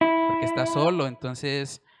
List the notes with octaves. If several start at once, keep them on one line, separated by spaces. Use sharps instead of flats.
E4